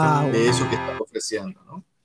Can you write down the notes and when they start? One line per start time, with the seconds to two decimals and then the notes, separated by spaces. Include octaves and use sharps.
0.03 C3
0.48 F2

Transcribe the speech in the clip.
de eso que estás ofreciendo, ¿no?